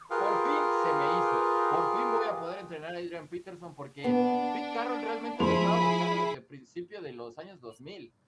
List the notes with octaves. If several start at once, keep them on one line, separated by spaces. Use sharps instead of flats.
F4 G4 G#4 A#4 B4 F5
B3 D4
F3 E4 G#4 B5 C6 F7